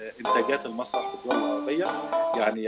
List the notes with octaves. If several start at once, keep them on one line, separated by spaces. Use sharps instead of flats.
G#3 F4 C5
G4
D4 D5
D#3 A3 D4
E4
G3